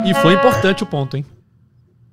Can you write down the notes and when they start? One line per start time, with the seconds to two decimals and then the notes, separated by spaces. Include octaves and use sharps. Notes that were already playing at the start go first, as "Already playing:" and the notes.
Already playing: A3
0.14 C#4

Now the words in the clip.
E foi importante o ponto, hein?